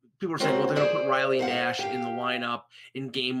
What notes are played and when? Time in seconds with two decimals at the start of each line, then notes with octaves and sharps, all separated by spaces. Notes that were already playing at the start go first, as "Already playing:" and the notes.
0.39 G#3 C4 C#4 F#4 A#4
0.75 G#4 C5 D5 E5 G#5
1.39 C5 F5 F#5
1.79 G4 F5